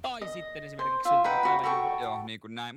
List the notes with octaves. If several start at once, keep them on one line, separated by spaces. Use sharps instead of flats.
D#5
C5
F4 E5
D#4 B4 F#5 G5
F#4 B5
F#4 A4 G5 C#6